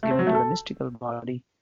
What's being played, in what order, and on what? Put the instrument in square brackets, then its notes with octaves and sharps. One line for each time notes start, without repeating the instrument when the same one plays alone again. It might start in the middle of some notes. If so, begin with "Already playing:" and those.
[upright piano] A3
C4
F#3
A3
A4